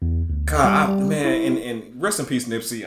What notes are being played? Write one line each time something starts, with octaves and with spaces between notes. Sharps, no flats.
E2
D2
G3
G3
E4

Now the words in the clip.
God, I, man, and and rest in peace, Nipsey.